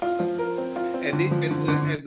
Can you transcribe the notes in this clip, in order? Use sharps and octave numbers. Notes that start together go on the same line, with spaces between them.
F4
F3
A#4
C4
F4
C4
D3
F3
D3
D3